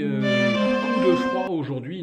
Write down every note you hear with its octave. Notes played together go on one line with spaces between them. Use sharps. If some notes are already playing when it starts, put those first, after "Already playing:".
Already playing: G#3
D5
G#3 C5
B3
B3
C4 C5
B3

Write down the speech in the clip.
euh, coup de froid aujourd'hui,